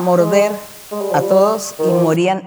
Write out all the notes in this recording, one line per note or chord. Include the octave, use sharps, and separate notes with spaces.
G#3
G#3
G3
F3
G3
D#3
F3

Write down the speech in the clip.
morder a todos y morían